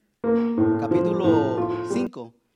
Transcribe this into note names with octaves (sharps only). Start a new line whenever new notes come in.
A#3
A2
F3
A2
F4
G3